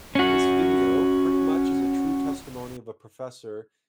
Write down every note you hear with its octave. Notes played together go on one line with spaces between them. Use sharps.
C#4 F#4